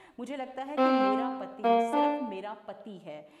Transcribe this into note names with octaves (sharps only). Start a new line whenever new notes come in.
C4
A#3
D4